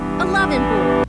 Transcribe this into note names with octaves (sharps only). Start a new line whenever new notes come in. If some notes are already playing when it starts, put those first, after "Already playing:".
Already playing: E3 G3 B3 D4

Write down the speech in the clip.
a loving boy.